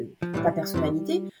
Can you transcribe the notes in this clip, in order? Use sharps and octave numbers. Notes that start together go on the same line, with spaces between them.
F3
B1 A2 E3 G3
F2 C3 E3